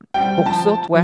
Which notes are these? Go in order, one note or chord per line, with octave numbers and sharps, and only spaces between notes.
G3 C4 G5
F3 A5